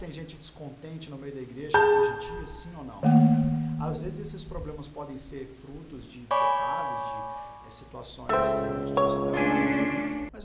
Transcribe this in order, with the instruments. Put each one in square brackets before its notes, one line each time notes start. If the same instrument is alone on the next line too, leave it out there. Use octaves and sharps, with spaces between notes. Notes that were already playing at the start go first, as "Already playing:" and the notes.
[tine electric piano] G#4 [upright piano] A5 G6
[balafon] D#3 A3 A#3
[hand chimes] C#5 D5 G#5 B5 C#6 D6
[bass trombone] C#2 [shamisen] A3 C5 [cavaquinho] E5 G5
[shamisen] C#5
[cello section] A3 C#4 D4 [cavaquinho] F4 G#5